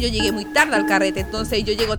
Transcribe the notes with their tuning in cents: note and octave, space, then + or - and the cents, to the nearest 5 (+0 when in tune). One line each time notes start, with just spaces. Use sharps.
D#4 -35
D#4 -15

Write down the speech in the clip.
yo llegué muy tarde al carrete, entonces yo llego